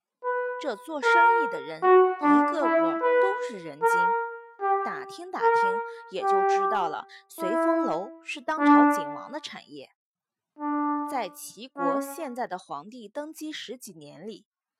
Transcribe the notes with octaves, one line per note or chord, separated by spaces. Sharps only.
B4
A#4
F#4
D4
E4
B4
A#4
G4
A#4
G4
E4
D4
D4
C#4